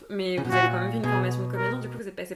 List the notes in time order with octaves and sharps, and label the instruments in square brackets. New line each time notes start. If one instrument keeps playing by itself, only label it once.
[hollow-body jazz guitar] C#3
B2
[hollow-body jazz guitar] A#2 [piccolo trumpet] F#4
[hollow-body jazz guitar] B2 [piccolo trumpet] G#4
[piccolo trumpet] A#4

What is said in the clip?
Mais vous avez quand même fait une formation de comédien, du coup, vous êtes passé